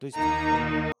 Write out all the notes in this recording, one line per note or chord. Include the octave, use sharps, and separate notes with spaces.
D#2 D#3 A#3 D#4 A#5